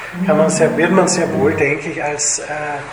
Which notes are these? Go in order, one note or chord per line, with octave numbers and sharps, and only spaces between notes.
F3 G3
D3 A#3
F#3
G2 D#3 E3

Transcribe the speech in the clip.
kann man sehr, wird man sehr wohl, denke ich, als äh,